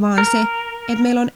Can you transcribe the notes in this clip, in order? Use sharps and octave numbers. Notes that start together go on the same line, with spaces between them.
A#4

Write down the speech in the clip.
vaan se, että meillä on